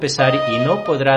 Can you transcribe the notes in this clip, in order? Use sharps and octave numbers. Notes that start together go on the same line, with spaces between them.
D#5